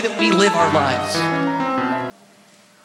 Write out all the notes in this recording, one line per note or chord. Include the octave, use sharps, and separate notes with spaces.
E4
E6
A5
G2
F#5
D#5
E3
C#4
A#5
C4
B2
E5